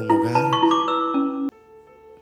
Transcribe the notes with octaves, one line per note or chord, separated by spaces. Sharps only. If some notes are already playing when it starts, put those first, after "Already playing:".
Already playing: B4
E4
B4 A5
C#6
E4
D6
B4 E6
C#4